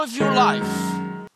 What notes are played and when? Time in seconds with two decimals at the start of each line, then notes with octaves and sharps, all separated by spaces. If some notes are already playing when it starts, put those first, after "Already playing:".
0.20 D#3 G#3
0.61 F#2